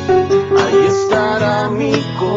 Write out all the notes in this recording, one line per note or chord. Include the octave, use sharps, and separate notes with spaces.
F#4
G4
G4
G4